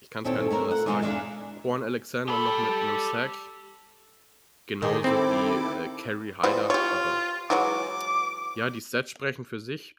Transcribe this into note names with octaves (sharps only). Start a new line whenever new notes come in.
D#2 A#2 C4 E4 A4 C#5
A3 E4 A#4
F4 F#5
B2 D#3 E3 G#3 D#4 F4
E2 G#2 D4 E4 E5 F5
G4 A4 B5
D#3 G4 G#4
C4 E4 A4 D6
E3 F3 G3
F4 G4 C#5
E3 F#3 G#3 D6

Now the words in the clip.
Ich kann es gar nicht anders sagen. Quan Alexander noch mit einem Sack. Genauso wie äh, Kerry Hyder, aber ja, die Stats sprechen für sich.